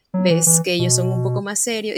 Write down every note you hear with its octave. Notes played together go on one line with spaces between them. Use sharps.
F#3
E3
E3
B2